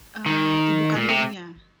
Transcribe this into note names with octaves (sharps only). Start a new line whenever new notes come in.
D#3
A#2
C3